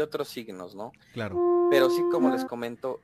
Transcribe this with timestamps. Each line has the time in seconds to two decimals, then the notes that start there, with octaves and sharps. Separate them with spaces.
1.32 F4
2.19 C4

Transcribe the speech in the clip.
otros signos, ¿no? Claro. Pero sí, como les comento,